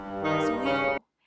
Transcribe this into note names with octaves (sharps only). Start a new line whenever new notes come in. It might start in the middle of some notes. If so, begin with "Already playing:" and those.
Already playing: G2
D#3 D#4
C#3 C#4